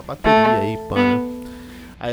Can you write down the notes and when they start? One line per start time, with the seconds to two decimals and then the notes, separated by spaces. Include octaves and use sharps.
0.24 A3
0.96 B3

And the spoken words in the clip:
uma bateria aí, pã, né? Aí